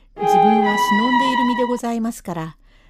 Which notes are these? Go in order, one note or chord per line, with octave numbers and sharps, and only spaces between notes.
G#4 G5
B5